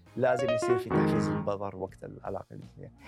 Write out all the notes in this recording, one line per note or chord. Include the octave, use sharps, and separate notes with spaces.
F5
C#5
D#5
F4
F#4
F2 D#3 G#3 F#4
G#4